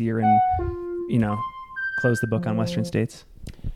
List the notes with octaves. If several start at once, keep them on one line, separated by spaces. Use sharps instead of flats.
F#5
F4
C6
G6
F3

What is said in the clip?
year and, you know, close the book on Western States?